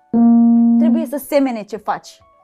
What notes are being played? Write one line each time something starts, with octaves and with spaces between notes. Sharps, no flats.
A#3